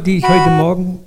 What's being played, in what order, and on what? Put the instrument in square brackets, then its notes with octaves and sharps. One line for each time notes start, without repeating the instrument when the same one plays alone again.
[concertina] F#4 B5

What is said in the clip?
die ich heute Morgen